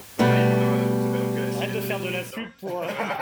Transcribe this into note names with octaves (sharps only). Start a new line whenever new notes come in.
B2 G3 A3 B3